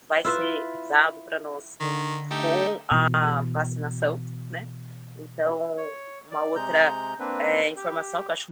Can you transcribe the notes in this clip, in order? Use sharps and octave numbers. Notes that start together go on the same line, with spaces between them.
E4 F4 B4 E5
D3 D#3
A3 D#4 G4
B2 E3
C#5
D5
C3 G#3 A#5 G6
A#3 C4 D4 B4
G4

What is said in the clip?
vai ser dado para nós com a vacinação? Então, uma outra é, informação que eu acho